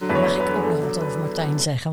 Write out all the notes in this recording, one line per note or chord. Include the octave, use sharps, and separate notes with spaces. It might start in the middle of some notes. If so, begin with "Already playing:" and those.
Already playing: D3 F#3
E2 B4
C#5
E2
B4
D3
G#4
E2 A4
F#3
B4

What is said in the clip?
Ja, mag ik ook nog wat over Martijn zeggen?